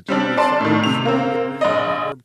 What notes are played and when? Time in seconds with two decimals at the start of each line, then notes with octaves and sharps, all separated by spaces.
0.08 G3 C4 D4
0.37 D5 A5 C6
0.60 A2 D#3
0.84 C3 F7
1.05 A#3 C4
1.61 A#1 D5 D#5